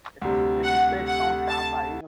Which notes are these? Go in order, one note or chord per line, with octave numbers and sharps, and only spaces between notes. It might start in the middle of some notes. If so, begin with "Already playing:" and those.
D2 C3 G3
F#5
F#5
A5